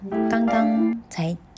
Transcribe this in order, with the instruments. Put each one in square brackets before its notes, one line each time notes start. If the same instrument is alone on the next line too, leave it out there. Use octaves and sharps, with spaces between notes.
[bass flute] G3
[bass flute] A3 [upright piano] E4 G4
[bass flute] A#3
[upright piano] D5 F5
[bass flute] D4
E4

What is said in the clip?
刚刚才